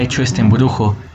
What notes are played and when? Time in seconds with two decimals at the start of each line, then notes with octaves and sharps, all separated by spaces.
0.01 B2
0.11 C#3
0.21 B2
0.32 F#3
0.42 C3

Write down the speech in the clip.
hecho este embrujo,